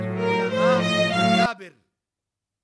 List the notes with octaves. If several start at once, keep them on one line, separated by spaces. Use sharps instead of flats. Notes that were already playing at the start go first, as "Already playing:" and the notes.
Already playing: A2 F#3
A#4
A2 F3 C5
D#5
A2 F#3 F5